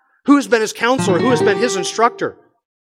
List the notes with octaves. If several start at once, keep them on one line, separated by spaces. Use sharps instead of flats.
F3
E3
F#4
D#3
G4